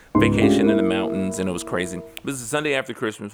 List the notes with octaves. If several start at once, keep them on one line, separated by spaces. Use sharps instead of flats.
C#2 G#2 B3 D#4 C6
G#3 A3 C#4 D4 F4 G4
A#3 E4